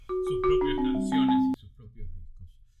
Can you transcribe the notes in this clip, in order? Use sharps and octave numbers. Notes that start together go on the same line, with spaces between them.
F#4
F#4
F#4
D4
C4
G3
C4
C4